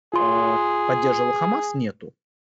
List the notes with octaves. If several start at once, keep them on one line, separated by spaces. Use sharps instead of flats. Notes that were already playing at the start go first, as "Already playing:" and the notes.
F4 G#4 C6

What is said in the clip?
э, поддерживал Хамас, нету.